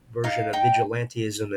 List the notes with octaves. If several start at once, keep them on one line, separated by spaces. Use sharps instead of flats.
D#4 F5
D#4 G5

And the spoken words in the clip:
version of vigilantism